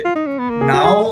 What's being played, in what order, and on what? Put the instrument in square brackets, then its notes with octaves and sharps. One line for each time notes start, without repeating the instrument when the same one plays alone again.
[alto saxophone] F4
D#4
C#4
B3
A#3
[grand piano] G#4
F#4
G#4